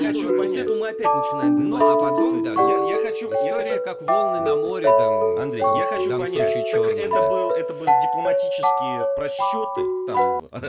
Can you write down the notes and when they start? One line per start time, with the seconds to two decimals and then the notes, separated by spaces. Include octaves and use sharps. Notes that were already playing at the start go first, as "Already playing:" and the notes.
Already playing: D4
0.28 F#4 B4
0.67 A4
1.04 D5 A5 D6
1.42 D4
1.80 A4 E5 B5
2.18 E4
2.56 G4 D5 F#5 C#6
2.94 A4
3.32 C#5 G5
3.70 B4
4.08 E5 G5 D6
4.46 A4
4.84 C#5 E5 B5
5.21 A4
5.60 C#5 G5 C#6
5.97 F#4
6.36 A4 E5
6.73 A4
7.11 C#5 E5 B5
7.50 B4
7.87 F#5 A5
8.25 C#5
8.63 F#5 A5 D6
9.01 C#5
9.39 G5 B5 D6
9.77 F#4
10.14 B4 F#5 B5